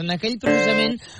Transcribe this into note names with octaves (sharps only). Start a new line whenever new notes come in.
D3 C5